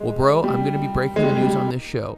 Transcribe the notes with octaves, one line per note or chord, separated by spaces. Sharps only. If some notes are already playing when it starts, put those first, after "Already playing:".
Already playing: G#3
G3
G#3
G3
G3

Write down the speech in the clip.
Well, bro, I'm going to be breaking the news on this show.